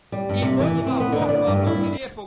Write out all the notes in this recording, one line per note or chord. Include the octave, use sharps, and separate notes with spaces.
G3
G2
C3
E3
C4
B3
D3
D5
G2
E4